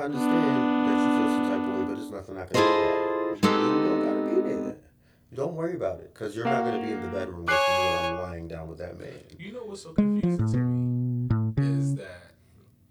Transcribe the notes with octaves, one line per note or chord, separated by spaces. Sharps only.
B3 D4
E4 F4 G#4 A4 C5 D#5
G#3 B3 C4 D#4 G4 A4
A#3 F#4 F5
C#5 G#5 D6 F#6 C7
G#3
F3
A2
B2
A2
C#3